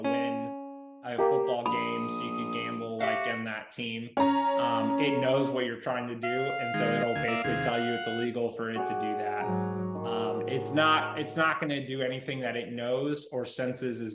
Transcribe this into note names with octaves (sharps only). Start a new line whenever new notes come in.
C#4
A#3 G4
A#1 B5 D#6
F#4 G4 E5 F5
C#4 A#5
F5
D#3 G#3
D2 G#5
A#3 D5 E5
D#2 C3 G#4
F#5
F#4 G#4 D5
G#2 F#3 G#5 A#5
A2 D#3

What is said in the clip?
win a football game so you could gamble like in that team um, it knows what you're trying to do and so it'll basically tell you it's illegal for it to do that. Um, it's not it's not going to do anything that it knows or senses as